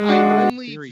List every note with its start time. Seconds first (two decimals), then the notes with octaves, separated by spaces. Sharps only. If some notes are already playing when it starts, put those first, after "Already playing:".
Already playing: G#3
0.09 D4 F#4
0.21 F#4